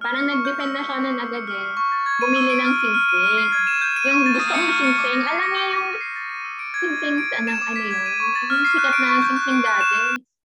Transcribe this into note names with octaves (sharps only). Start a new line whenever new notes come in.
F6
C#7
C#6
G6
E6
B6
D6
C7
E6
C#7
F6
C7
C#6
A6
G#6
D#7
E6
D7
F6
D#7
F6
D#7
F6
C7
G#6
E7
G6
D#7
C#6
A6
D#6
C#7
F6
C#7
D6
A#6
D6
A#6
G6
D#7
F6
C7
A6
D#7
E6
D7
G#6
D#7
G#6
D7
G#6
E7
D6
B6
G#6
D#7
C#6
A6
F6
C7
F#6
D7
C#6
G6
F#6
D7
F#6
E7
F#6